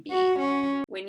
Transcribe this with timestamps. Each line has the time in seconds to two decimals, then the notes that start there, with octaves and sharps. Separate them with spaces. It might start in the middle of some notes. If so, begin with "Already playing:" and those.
0.10 F#4
0.39 C#4